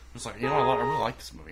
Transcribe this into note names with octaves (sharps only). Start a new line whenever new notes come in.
G#4 A#5
G#4
A#5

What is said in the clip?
It's like you know, I, I really like this movie.